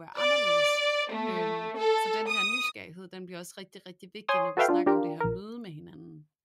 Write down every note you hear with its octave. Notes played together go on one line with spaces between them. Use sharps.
D5
A3
A4
D#6
C5 C#5 G#5 C6 D#6
F#4 A4 B4 E5 F5 G5
D4 F4
D4 F4 G4 A#4
A#1 A#4